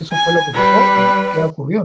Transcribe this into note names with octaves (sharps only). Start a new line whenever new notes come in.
G#5
G3 B4